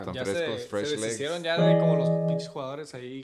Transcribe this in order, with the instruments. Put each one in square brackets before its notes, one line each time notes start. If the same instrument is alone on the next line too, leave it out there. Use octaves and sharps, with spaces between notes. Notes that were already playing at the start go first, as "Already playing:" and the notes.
[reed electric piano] E3 G#4 D5 D#5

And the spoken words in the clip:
Están Ya frescos, se, fresh se legs. ya de como los pinches jugadores ahí.